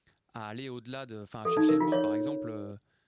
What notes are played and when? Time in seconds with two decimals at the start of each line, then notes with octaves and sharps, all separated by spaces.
1.45 A4
1.57 D#4
1.69 A#4
1.80 F4
1.92 C#5